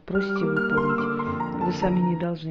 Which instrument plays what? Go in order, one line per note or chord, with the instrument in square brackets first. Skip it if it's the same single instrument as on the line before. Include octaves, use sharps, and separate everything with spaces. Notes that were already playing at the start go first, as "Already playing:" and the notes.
[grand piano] G3 [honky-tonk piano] F6
[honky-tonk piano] D6
[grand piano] A#3
[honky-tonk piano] F6
[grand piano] A#3
[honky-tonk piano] C6
E6
[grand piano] D3 [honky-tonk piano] D6
[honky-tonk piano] C6
[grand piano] F2
[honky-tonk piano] A#5
[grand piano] D3
[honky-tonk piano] A5
[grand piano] E3 [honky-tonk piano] A#5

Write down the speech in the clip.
просите выполнить. Вы сами не должны